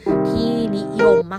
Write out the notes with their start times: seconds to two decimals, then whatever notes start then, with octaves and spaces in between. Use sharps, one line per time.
0.06 C3 D#3 G3
0.99 A#4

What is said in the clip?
ที่นิยม